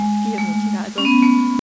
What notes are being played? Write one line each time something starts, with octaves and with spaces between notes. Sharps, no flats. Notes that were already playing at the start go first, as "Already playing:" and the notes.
Already playing: G#3
A3
C#4
B3
A3